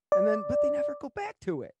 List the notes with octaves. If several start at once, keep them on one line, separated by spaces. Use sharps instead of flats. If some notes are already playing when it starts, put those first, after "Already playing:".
D5